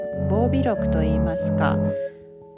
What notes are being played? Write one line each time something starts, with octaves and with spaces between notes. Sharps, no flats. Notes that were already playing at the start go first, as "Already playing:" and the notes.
Already playing: D5
F2 C#3 F#3
D2 D3 F#3 A3 C#5
G2 E3 G#3